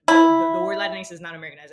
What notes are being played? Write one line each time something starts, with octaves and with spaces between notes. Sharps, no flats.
E4